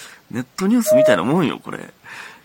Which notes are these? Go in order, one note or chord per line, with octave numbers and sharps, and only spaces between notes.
D#5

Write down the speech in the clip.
う。ネットニュースみたいなもんよ、これ。